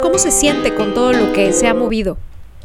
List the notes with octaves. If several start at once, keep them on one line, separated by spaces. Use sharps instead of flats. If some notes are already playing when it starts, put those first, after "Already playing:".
Already playing: C4
G3
B3 D#4 G#4
G3
B3 D#4 G#4
F3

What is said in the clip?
¿Cómo se siente con todo lo que se ha movido?